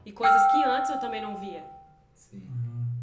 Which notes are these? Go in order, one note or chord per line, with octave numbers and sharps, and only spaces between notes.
G5 E6 F6